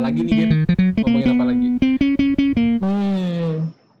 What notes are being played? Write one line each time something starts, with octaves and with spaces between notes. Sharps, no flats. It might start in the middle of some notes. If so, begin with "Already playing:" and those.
Already playing: A#3
A3
D#3
F3
F#3
A3
A#3
B3
C4
C#4
C#4
C#4
A#3